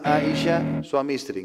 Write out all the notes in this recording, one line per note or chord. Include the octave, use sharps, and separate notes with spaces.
D#2 C#4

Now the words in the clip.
Aisyah suami istri,